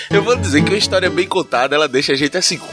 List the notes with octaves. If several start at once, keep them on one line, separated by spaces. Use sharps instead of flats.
E3 A3 D4 G4
F#2
E3 A3 D4 G4
F#2
D4 G4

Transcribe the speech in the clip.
Eu vou dizer que uma história bem contada, ela deixa a gente assim com o